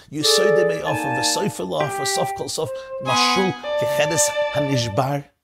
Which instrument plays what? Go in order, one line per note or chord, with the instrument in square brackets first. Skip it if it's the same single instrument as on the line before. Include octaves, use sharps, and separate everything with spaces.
[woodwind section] G#4 A4 D5
A#3 D#4 D5 G#5 A5
[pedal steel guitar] G4
[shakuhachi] C5
[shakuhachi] B3 [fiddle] F#5 G#5 [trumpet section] B5 C6 D#6
[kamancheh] D5 A5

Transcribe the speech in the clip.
יסודי מעופר וסופר לעופר, סוף כל סוף משול כחדס הנשבר,